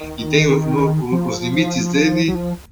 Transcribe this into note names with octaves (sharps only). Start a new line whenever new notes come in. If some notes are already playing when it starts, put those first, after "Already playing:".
Already playing: D#3
F3
F#3
F3